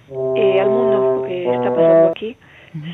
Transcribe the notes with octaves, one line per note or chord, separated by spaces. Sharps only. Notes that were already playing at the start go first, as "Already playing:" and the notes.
C3
B2
E3